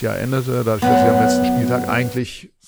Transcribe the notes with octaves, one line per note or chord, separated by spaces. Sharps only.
F#2 B3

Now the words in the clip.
ja endete, dadurch, dass wir am letzten Spieltag eigentlich